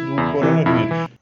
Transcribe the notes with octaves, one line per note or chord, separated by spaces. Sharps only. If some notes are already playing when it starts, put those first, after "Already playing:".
Already playing: E4
E2
C3 E3
F2 E4
E3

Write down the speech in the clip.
do coronavírus,